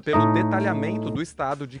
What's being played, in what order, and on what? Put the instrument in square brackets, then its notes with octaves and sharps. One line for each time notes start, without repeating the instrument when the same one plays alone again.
[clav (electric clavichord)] A2 A3 D#4 D#5